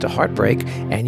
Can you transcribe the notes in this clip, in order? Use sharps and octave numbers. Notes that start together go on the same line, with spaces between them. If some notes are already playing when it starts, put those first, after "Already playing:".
Already playing: F2 C3 F3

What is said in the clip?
to Heartbreak, and